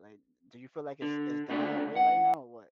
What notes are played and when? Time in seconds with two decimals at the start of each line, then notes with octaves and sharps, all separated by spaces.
1.02 D3
1.50 C#3 A3 D4
1.96 F#5